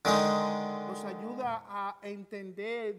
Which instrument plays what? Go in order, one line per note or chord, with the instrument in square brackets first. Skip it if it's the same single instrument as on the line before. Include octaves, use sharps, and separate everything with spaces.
[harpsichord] D3 D#3 G#3 D#4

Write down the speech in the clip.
Nos ayuda a entender